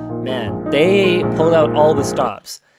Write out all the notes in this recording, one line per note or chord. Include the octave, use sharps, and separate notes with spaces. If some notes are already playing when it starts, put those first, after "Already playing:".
Already playing: A#1 D#4
A#2
G#3
A#1
D#4
A#2
G#3
A#1
D#4
A#2
G#3
A#1